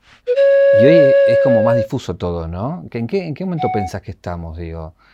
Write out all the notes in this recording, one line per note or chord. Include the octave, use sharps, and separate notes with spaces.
B4
C#5
F#5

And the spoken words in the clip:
Y hoy es como más difuso todo, ¿no? ¿En qué, en qué momento pensás que estamos, digo,